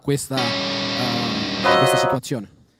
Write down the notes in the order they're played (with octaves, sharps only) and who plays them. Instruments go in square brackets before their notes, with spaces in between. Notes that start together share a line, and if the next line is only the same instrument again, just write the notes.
[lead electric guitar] G3 C#4
[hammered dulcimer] F3 F#3 B4 [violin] D#5